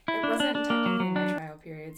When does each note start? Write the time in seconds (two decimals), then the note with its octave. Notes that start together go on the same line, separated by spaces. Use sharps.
0.08 E4
0.23 D4
0.40 D4
0.55 D4
0.70 A#3
0.86 F#3
1.00 F#3
1.16 D4